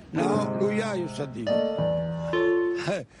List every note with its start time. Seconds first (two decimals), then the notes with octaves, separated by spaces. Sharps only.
0.16 D3 A#3 G#4
0.32 G#2 C3 D#5
1.47 A3 A#3 D5 D#5
1.78 E2
2.33 F4 A4 C#5